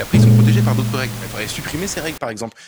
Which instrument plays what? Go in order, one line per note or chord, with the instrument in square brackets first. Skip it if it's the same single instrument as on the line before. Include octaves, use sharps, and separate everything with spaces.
[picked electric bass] A#2 G#3